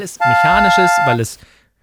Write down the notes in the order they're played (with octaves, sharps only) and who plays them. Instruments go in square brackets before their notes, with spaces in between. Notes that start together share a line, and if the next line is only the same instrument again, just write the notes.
[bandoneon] F5 A5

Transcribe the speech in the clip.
es mechanisch ist, weil es